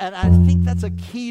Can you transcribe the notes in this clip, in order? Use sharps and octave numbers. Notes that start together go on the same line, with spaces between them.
F2